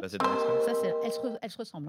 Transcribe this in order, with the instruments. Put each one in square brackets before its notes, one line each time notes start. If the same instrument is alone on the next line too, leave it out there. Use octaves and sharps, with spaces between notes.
[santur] G#3 A#3 G4 [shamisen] C4 C5